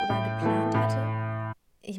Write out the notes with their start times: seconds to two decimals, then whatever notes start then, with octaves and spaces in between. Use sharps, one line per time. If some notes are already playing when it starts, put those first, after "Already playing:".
Already playing: G5
0.10 A2
0.42 E3 A3
0.74 A2